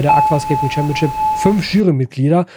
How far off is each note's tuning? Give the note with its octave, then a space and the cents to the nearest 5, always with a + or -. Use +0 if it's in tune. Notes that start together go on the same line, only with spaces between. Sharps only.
A5 -35